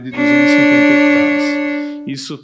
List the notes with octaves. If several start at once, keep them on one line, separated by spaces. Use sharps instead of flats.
D4 C#5